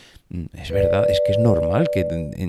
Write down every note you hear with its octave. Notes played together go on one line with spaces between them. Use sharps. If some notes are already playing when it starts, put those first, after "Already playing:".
B4 D5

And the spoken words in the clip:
Mm, es verdad, es que es normal que,